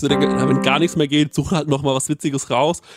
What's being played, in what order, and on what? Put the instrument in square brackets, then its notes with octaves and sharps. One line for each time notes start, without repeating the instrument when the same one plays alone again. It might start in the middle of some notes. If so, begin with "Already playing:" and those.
[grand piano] G3 C4 G4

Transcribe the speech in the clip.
so denke, wenn gar nichts mehr geht, suche halt noch mal was Witziges raus.